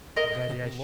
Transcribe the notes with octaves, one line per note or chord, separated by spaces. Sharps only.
A#4 D#5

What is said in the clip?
горящего...